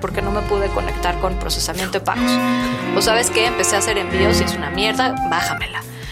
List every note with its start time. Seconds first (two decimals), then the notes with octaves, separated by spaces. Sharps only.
0.10 G#1 F4 G#4
2.14 B3 C5 D#5
2.76 F#3 D4 F4
3.25 F4 G4 A4
4.07 E2 F3 G#3
4.71 C4
5.12 G5
5.38 F5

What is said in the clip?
porque no me pude conectar con procesamiento de pagos. O sabes qué, empecé a hacer envíos y es una mierda, bájamela.